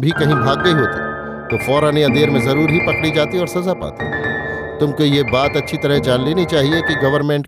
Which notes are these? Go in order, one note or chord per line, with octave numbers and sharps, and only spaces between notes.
G6
D2 D3 F6
D#6
F6
G6
A6
D7
C7
A#6
A#1 A#2 D7
C7
C7
C7
D7
C7
D7
C7
D#2 D3 A#6
A6
A#6
C7
D7
C7
D#2 D#3
C7
A#6
A6
A#6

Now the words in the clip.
भी कहीं भाग गई होती तो फ़ौरन या देर में ज़रूर ही पकड़ी जाती और सजा पाती। तुमको ये बात अच्छी तरह जान लेनी चाहिए कि गवर्नमेंट